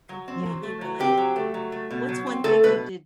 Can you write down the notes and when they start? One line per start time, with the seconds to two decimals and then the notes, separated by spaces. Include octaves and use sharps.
0.09 F#3
0.28 C4
0.46 F#3
0.63 A3
0.81 F#3
1.00 C4 G4
1.17 F#3
1.36 A3
1.54 F#3
1.72 A3
1.91 B2
2.09 F#3
2.27 C4
2.44 A3 A4
2.63 B2 B4